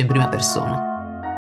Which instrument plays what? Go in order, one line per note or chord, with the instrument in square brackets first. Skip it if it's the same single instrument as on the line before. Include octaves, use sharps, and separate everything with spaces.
[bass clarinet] A3 [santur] F#4 D#5
[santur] F4
[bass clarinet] F2
[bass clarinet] D#4 [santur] F#5 A#5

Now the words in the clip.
in prima persona.